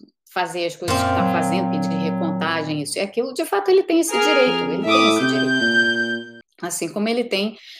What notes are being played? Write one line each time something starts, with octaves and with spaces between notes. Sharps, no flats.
F#2 A#2 C4
F#3
G#4 A#4 F6
F2
A2 E5 D6 D#6
C3 G6
A#2